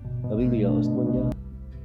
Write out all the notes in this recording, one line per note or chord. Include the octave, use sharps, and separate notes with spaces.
B2
B2
A3
D4
B2
B2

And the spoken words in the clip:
A Biblia azt mondja,